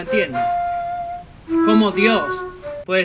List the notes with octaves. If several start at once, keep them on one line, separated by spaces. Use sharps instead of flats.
C5
F5
E4
F#4
D5